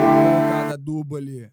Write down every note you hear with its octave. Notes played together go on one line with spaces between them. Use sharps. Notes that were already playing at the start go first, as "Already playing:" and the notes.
Already playing: D3 A3 E4 G4